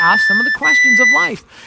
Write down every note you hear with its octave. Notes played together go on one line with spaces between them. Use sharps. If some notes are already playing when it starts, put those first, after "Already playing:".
Already playing: A6
B6